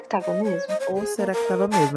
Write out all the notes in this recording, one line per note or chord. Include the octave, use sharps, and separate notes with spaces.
D#5
C#5
D#5
C#5
G#4
A#3
A#4
A5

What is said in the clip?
que tava mesmo? ou será que tava mesmo?